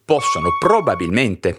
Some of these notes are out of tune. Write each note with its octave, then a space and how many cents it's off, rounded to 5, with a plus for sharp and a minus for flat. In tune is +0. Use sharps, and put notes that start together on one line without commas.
C#6 +5